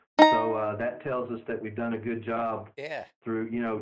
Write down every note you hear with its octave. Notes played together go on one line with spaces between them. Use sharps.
D#4 A#5